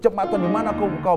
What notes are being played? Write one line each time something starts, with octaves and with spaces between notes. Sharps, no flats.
D#3 F4
D4
G#3
D#4
D#2
D#2
D3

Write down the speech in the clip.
jemaat di mana kau, kau